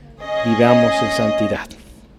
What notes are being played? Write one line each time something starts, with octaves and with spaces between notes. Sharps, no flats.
C#4 G#4 D#5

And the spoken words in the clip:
Vivamos en santidad